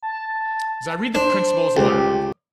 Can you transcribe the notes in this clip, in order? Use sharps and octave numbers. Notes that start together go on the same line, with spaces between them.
A5
D4 C5
C#2 G4